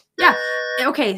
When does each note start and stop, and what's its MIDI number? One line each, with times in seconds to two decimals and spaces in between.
0.19 0.80 71
0.19 0.80 75
0.19 0.80 85
0.19 0.80 91
0.19 0.80 93
0.19 0.80 94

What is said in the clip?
Yes. Yeah. Okay.